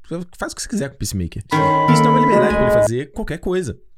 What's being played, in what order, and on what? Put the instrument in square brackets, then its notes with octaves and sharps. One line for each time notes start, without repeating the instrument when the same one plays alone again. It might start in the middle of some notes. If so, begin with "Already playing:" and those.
[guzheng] D#3 C#4 C5 [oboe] B5
[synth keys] D#3 A#3 [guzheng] A4 A#4
[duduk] G#3 [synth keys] A3 F#4 G#4
[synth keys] B1 [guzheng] G#5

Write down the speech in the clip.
faz o que você quiser com o Peacemaker. Sim. Isso dá uma liberdade pra ele fazer qualquer coisa.